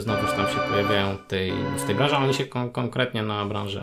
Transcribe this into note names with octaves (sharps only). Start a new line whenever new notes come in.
D2 C3 D5 F#5 D6
C#3 B4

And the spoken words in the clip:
znowuż tam się pojawiają tej, w tej branży, a oni się kon konkretnie na branży